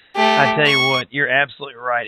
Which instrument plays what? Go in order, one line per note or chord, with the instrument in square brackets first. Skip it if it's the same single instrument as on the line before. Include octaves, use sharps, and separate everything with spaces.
[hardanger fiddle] A3 G4
C#6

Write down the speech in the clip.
I tell you what, you're absolutely right.